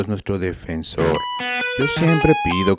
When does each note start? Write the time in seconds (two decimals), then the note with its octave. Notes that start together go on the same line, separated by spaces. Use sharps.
1.00 D2
1.15 B5
1.40 B3
1.61 B4
1.82 A#4
1.96 D#3
2.08 G#4
2.21 G#5
2.52 C6